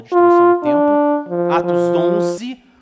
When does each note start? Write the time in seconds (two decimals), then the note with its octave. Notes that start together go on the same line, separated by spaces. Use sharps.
0.13 F4
0.64 D4
1.29 F3
1.64 F3